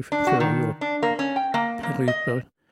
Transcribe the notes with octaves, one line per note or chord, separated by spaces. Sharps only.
D4
F#4
D#3
D4
A#3
C#4
G5
A#3
A#3
D#5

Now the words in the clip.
Jeg fører jo opp ryper,